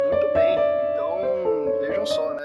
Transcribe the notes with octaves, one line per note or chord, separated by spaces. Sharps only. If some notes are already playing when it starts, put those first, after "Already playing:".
Already playing: C#5
D5
E5
D5
C5
A4
C#5
D5
D#5